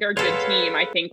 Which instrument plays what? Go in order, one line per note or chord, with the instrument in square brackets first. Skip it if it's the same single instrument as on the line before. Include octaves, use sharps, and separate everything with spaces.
[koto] F4 A4 [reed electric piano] G#4 [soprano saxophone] B4 [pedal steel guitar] C#5 F#5 F6